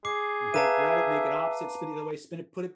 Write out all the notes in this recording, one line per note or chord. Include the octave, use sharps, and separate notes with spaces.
G#4 D6 C7
B4 E5 F5 A5 A#5 D#7